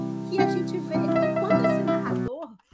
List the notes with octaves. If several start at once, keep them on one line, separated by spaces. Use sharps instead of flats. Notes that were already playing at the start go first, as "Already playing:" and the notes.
Already playing: C3 E3 G3
C3 E3 G3 G4
C3 E3 G3
E4
E5
D#5
E5
C3 E3 G3 E5
E5
D#5
E4
B2 F#3